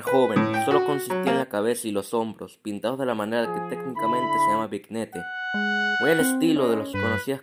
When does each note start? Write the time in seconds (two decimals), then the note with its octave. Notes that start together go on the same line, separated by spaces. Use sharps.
0.07 B4
0.36 A2
0.54 G5
0.71 F#4
1.10 F#3
1.27 A#3
3.45 F3 G#4
3.95 D3 E4 B5
5.14 F#5
5.54 G#3
6.20 C4
6.56 G#3 C#4
6.94 G2 B4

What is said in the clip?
joven, solo consistía en la cabeza y los hombros, pintados de la manera que técnicamente se llama vignete, muy al estilo de los conocidas